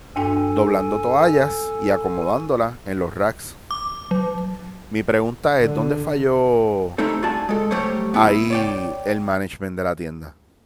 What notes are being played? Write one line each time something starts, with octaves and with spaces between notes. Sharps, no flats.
G2 D4 A4 G5 G#5
D6
F#3
D3
G3 A3 C4 D#4 A4
F4 F#4 G#4 D5 A5
G#3 A4
F#3 G3 A3 G4 C5 C#5
B3 E4
C#5 D5 G5